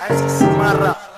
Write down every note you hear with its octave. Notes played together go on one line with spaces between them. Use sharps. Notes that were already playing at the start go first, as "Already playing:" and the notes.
F#1 A#4
F#2 D#3 G4
A4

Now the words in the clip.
السمارة